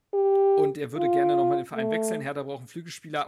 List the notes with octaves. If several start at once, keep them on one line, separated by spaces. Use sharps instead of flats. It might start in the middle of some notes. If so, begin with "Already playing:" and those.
G4
F4
A3